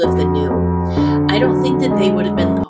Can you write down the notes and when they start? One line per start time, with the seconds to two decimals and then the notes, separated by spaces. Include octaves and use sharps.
0.03 F2 F#4
0.51 F2
0.97 D3
1.43 F#3
1.91 G#3
2.37 F#2